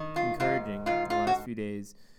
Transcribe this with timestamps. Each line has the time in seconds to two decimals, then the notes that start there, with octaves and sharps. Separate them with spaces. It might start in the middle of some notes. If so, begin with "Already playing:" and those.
Already playing: D#3
0.16 F4
0.40 G#2 F4
0.86 G#2 F4
1.10 F4
1.27 F#4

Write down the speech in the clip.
encouraging the last few days